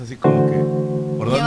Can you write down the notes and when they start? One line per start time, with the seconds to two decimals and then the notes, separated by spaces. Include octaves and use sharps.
0.24 D3 E3 A3 F#4 C5